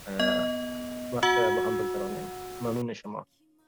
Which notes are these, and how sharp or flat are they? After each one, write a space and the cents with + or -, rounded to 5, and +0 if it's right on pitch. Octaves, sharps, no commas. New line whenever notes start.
B3 +0 D#5 +5
F#4 -15 F#5 -15 E6 +0